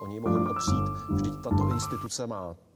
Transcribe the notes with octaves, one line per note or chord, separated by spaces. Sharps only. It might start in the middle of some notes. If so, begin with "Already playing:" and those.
Already playing: C6
G2 F3 A3 D4 D6
D6
D6
E6
G1 G2 D3 D6
G1 G2 D3
G1 G2 D3 A5
C6
E6
D6